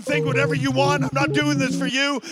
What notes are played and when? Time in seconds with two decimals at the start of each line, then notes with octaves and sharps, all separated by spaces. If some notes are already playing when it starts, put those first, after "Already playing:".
0.07 C5
0.13 D#3 A#4
0.27 C3
0.34 A#4
0.42 D#3
0.56 C3
0.70 C3
0.77 F#4
0.85 D#3
0.98 C#3 C4
1.12 C#3
1.20 D#4
1.28 C#3 G#4
1.41 C#3
1.52 F3 C#4
1.63 C4
1.70 F3 C#4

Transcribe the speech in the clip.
think whatever you want. I'm not doing this for you,